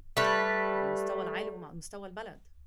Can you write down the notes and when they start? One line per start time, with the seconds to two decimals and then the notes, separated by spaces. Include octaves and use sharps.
0.17 G3 A3 B4